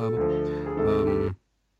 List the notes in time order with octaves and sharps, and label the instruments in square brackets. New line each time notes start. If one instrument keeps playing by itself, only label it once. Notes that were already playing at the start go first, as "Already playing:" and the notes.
Already playing: [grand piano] A4
D2 D3 F3
G#4
D2 C3 D#3 A4
G4